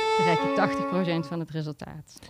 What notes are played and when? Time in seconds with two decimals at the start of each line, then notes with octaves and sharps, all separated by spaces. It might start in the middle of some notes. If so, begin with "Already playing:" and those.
Already playing: A4
0.41 C#4